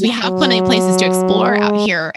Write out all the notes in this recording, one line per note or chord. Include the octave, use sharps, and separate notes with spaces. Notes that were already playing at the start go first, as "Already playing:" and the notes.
F#3
G#3